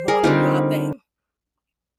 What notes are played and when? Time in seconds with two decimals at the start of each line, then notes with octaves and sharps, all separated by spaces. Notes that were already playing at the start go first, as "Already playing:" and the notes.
Already playing: C5
0.08 G#4 A#4
0.23 D3 G3 C4 D#4 F4 G4